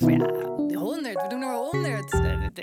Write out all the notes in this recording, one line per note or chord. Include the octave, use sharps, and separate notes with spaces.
B2 D#3 B3 D#4 E4
F#4 A#4 E5
D4
C#5 F#5 G#5
C#3 G#4 C#6 B6
B1 E2 G4 A5 F6 A6